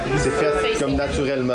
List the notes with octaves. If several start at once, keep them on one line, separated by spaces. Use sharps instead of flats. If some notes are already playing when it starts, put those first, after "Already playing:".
G4
B4
A4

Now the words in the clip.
C'est fait comme c'est naturellement.